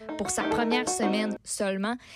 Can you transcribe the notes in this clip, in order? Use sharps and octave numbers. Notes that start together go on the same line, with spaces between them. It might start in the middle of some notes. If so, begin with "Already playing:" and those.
Already playing: A3
D#4
F#4
D#3 A3 D#4 G4
A4
A#4
A4
F#4
A3 C4 D#4 F#4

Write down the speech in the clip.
pour sa première semaine seulement.